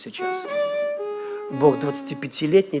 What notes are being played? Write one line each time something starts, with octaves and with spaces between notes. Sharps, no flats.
F#4
D5
G#4
C#4